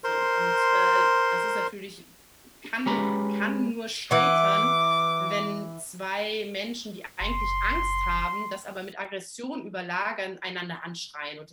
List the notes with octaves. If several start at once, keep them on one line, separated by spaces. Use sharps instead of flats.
A#4 C5 C6
G#3 C#4 G4 B4 A#5 B5
E3 F#5 D6
F#1 C6